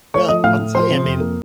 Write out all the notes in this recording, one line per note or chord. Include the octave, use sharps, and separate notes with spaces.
A3 C#5 C#6
F3 D#5 D#6
A2 F5 F6
A2
F3 C5 C6
C3
F2
A#3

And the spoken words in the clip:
Well, I'll tell you, I mean,